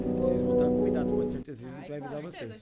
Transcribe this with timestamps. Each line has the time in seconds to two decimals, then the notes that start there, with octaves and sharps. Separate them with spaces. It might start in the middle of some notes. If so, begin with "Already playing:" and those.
Already playing: G2 D#3 F#3 B3
0.19 C5
0.48 B4
0.77 G#4
1.06 G#4